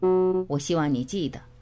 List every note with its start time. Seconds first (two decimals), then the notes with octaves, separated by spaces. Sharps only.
0.03 F#3
0.33 F#3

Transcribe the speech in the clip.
我希望你记得，